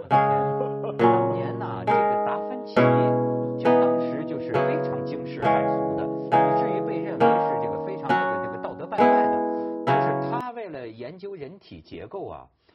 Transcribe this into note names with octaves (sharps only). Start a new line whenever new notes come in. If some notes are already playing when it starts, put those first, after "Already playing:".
C#3 G#3 C#4 G#4
A#2 F#3 C#4
G#3 D#4 A#4
B2 G#3 C#4 E4
E3 B3 D#4
C#3 F#3 B3 E4
C#3 E3 G#3 C#4
C#3 E3 G#3 D#4
D#3 A#3 C#4
F#3 C#4 F#4
G#3 B3 E4
C#3 F#3 C#4 E4